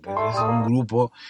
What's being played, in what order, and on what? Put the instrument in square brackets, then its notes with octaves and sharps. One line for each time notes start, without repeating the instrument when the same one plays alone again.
[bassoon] G3
[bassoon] A3 [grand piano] C6
[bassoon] G3
[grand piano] D#6
[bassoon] A3
A#3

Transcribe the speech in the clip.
Pues es un grupo